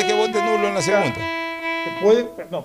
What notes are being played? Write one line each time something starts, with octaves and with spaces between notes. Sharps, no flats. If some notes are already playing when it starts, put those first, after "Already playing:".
Already playing: F#4
F4
E4
E4
E4